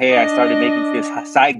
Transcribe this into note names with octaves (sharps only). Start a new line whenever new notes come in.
D4 D#5